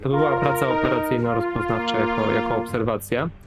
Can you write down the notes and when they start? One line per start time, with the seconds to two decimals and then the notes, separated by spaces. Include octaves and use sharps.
0.13 F4 A#4
0.68 D#4
1.23 F4
1.79 A#3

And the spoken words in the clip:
To by była praca operacyjno-rozpoznawcza jako, jako obserwacja.